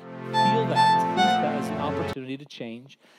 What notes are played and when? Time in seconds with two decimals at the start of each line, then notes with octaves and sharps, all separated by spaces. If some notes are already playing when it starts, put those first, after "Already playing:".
Already playing: C3 F3 A3
0.34 A5
0.76 A#2 F3 A3 C4 A5
1.17 F#5
1.59 F#2 C#3 A3 C#4 A4